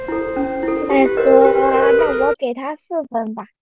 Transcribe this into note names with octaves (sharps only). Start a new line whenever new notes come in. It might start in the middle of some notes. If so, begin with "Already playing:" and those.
Already playing: C5
E4 A4
C#4
E4 A4
G4
B4
A#4 C5 D#5
A#4
G4 B4
C5
A#4 D#5
B4
A4 A#4